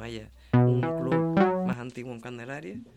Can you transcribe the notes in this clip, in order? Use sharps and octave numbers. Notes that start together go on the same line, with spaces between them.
B2
E3
E3
G3
F#3